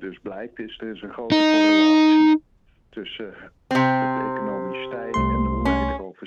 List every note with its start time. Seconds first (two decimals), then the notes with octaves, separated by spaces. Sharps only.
1.32 D#4
3.71 C3 C4
5.14 C2 A3 C6
5.65 C#4